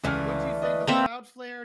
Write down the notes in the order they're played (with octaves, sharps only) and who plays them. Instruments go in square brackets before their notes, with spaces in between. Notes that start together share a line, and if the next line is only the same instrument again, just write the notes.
[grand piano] C#2 F6 [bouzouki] D3 E3 A3
[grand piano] B4 D5 D#5
[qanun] A#3 C4 E5 [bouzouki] A4